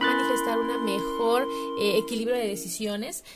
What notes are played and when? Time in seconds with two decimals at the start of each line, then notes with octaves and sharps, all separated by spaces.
0.01 C#4 E4 A#4 B5 C6 F#6 A6